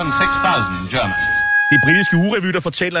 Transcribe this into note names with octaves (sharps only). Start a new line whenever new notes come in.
C#4
G#5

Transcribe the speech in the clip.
and 6,000 Germans. Det britiske urevy, der fortæller,